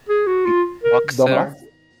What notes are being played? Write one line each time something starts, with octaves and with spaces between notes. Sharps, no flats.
G#4
F#4
F4
A#4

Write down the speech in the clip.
Boxer.